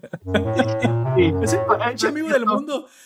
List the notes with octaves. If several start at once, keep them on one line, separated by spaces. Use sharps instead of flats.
F#2
A2
A2
A#2
C3
F#2
F#2
A2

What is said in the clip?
Es el ah, pinche amigo del mundo.